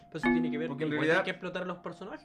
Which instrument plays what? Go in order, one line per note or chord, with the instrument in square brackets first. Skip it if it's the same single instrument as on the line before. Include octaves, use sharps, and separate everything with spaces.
[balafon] B3 F4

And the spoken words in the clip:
Pues eso tiene que ver Porque en realidad- hay que explotar los personajes.